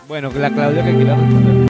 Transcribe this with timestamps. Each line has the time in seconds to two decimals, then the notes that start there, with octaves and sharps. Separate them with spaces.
0.20 B2 A3 G4 G5
0.66 G4
1.11 E2 B2 G3